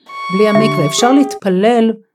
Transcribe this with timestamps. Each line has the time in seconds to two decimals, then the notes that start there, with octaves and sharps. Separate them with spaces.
0.11 C#6
0.55 D3 G4 E5
0.98 G#4 G5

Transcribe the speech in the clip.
בלי המקווה, אפשר להתפלל